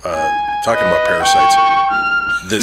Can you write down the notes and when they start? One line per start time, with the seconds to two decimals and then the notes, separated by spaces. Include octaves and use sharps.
0.15 G#5
0.70 B4 D#5
1.23 G5 C#6
1.91 F6